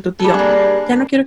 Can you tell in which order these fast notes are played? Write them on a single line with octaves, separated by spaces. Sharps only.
A4 G3 G#4 D4 A#3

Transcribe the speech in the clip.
tu tío, ya no quiero